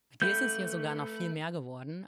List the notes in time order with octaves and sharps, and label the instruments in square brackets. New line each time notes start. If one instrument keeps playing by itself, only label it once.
[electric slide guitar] A3 B4 [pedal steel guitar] G6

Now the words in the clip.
Dir ist es ja sogar noch viel mehr geworden.